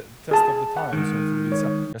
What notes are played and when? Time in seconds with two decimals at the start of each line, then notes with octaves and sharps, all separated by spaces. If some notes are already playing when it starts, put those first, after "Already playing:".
0.31 G#4 A5
0.77 F#5
0.93 D#3 G#3
1.52 C#5